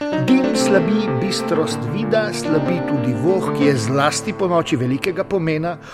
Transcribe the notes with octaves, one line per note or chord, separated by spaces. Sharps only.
D4
F#3 D#4
F#3 C4
A3 D4
C4
C3
A#3
A3
A3
C3
A#3
A3 C4
A2 A#3
D3
D3
A#2
A#2
A#3
D4
C3 D#4
C3 C4
D4
A#3
D4
A#3
C3
A3
D3
A2 C4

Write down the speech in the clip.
Dim slabi bistrost vida, slabi tudi voh, ki je zlasti po noči velikega pomena,